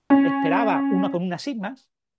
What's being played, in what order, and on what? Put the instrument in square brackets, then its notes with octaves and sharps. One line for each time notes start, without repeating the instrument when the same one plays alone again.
[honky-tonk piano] C#4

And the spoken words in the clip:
esperaba una con una sigmas,